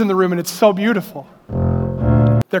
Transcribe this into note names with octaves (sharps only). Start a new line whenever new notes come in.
F1
D2 A#2